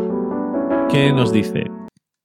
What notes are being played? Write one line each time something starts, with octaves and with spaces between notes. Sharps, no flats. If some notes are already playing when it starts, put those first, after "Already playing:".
Already playing: F#3 A3
G3 B3
B3 D4
C#4 E4
C#4 E4
B3 D4
G3 B3
F#3 A3